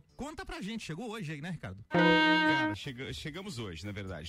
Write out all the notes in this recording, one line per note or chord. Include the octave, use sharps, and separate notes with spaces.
F3 D#4 B4